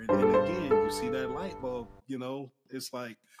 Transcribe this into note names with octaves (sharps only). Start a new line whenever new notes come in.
G2 G3 C5
A4
C5
A4